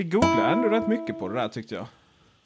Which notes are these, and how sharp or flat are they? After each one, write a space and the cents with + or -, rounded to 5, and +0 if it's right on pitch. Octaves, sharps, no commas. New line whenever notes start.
E4 -5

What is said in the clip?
Vi googlade ändå rätt mycket på det där tyckte jag.